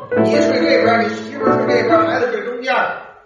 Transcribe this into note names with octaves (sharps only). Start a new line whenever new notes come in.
B4
A2 F#3 A3 E4 A4
D4
E4
E4
A2 A3
A4
B2 A3 D4 F#4
D4 F#4
E4